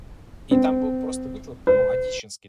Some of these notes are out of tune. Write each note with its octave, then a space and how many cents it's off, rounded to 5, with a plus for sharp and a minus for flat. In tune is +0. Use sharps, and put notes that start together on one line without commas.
C4 -25
C5 -40